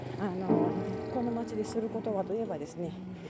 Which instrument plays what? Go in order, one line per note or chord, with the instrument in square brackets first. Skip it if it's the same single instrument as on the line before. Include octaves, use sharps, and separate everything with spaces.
[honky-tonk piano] A#2 F#3 A3 A#3 D#4 G4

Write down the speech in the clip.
あのー、この街ですることはといえばですね、